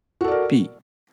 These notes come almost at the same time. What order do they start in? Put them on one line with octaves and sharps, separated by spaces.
F#4 A4 D5 A#4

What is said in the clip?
B.